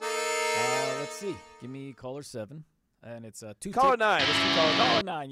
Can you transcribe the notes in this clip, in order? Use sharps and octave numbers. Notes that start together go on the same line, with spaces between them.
A#3 D#4 A4
F#2 E3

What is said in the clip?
Uh, let's see. Give me caller seven, and it's uh, two. Caller tick- nine. Let's do caller nine. Caller nine.